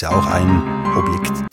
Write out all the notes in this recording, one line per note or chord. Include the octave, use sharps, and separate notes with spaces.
C#2 C6
C#2
C3 A#5
C#2
G3 C6
C#6
G3 C6
C#2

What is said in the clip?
ja auch ein Objekt